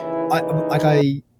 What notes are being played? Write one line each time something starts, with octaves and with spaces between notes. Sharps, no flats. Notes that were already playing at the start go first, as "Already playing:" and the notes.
Already playing: D#2 C#3 E3 E4
D#4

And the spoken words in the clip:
I like I